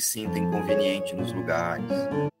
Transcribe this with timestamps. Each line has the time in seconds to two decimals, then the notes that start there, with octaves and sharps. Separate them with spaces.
0.25 F2
0.52 G#4
0.69 C#5
1.18 A#2
1.78 A#3
1.90 C#4
2.11 D3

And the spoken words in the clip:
sinta inconveniente nos lugares,